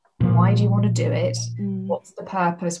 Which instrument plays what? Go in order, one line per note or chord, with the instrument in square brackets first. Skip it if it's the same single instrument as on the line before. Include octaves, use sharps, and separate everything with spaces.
[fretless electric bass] A#2 F3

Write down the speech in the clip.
Why do you want to do it? Mm. What's the purpose?